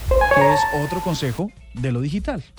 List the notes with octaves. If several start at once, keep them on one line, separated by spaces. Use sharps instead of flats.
C5
G#5
C#5
A#5
A5